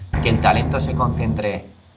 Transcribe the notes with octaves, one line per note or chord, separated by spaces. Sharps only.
G1 D#2 C#3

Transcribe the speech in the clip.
que el talento se concentre